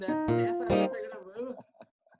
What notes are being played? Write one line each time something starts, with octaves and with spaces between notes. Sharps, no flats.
D#4
A#2 F4
G3 A#3 D#4 G4 C5